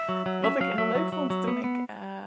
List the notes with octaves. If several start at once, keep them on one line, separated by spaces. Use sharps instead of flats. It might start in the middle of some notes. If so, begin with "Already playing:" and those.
Already playing: E5
F#3
F#3
C#4 E5
F#3 F5
F#3 E5
F#3
F#3
F#3
B3
B3